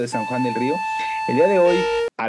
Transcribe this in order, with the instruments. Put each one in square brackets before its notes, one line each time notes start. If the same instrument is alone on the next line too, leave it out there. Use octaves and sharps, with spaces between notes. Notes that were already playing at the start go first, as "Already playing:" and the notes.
[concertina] A5
[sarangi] A#4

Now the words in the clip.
de San Juan del Río. El día de hoy, a